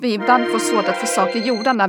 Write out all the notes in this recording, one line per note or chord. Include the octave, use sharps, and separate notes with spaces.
D#4 F4 A#4 C6
B4 C5 F5 G5
C7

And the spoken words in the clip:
vi ibland får svårt att få saker gjorda när